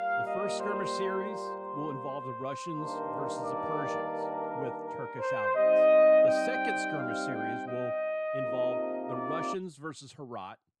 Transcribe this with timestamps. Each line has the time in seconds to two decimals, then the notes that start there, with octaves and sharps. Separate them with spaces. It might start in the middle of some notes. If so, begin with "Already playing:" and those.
Already playing: A#2 G3 A#3 F5
0.25 D#5
0.59 C5
1.31 C5
2.72 G2 D#3 A#3 D4
3.43 D5
4.14 A#4
4.85 A#4
5.20 C5
5.56 C3 G3 C4 D#4 D#5
6.27 G5
6.98 F5
7.34 G5
7.68 D#5
8.40 C3 F3 A#3 D#4
9.10 D5